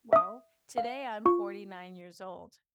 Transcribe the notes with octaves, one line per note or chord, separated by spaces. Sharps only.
E5 D#6
F5
F4 C#6